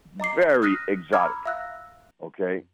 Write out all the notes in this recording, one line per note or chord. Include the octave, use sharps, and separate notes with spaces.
D#5 A#5 D6 C7
D#6 F6 F#6 A#6 B6 D#7
A#5 B5 D6 E6 F6 G#6
E5 F5 E6 F#6 A#6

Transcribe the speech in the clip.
very exotic. Okay,